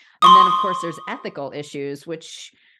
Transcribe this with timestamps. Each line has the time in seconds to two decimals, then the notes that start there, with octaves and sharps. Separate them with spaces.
0.22 C6 C#6 D#6